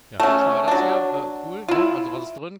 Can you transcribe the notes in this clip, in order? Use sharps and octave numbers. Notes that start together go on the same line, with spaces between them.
A3 C#4
F#3 D4
E4 F4